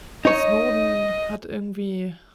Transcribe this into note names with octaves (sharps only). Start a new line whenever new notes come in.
D#4 C#5 D#5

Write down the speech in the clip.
Snowden hat irgendwie